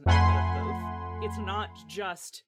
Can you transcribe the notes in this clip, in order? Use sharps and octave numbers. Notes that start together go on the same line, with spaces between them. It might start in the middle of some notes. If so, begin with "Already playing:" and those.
F2 A3 F#5 G#5 B5 C6